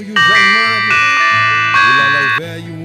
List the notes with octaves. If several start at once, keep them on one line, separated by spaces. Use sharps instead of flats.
D6 G6 A#6 F#7
A6 B6 C7 D7
D6 F#6 B6 D#7 E7
D6 A6
C#6 G6 G#6